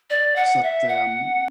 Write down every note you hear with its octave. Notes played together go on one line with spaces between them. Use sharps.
D5
F#5
E5
F#5